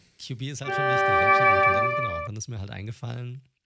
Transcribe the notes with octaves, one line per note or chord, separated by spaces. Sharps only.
G4 D5